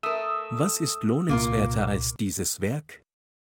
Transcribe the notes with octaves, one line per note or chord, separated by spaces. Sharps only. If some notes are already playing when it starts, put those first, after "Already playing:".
A3 A#4 D#6 E6
C2 A#2 A#3 F4 A#4